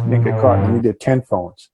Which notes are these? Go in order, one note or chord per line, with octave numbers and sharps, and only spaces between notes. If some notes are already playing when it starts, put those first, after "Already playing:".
Already playing: A#2
A2
G2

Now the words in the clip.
He didn't get caught. And then he did 10 phones.